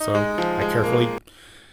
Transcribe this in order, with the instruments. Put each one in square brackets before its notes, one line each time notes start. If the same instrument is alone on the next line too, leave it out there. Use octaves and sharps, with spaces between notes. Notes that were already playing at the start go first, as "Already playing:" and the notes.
Already playing: [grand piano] D#4
G#3
F3
G#3
A#3